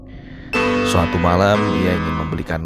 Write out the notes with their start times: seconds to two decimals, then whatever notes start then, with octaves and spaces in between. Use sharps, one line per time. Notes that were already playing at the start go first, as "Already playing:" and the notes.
0.53 G2 B3 A4 E7
1.55 G#2 B3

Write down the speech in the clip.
Suatu malam ia ingin membelikan